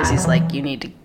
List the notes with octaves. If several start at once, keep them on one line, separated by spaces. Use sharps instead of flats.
E2
B2
F#3
E3